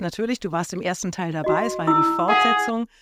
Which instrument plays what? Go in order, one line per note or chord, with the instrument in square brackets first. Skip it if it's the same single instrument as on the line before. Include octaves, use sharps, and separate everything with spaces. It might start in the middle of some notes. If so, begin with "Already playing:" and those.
[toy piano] F#4 D#5
E4 D#6 E6
[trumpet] G#4 [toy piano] F5 F#5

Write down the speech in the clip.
Natürlich, du warst im ersten Teil dabei. Es war ja die Fortsetzung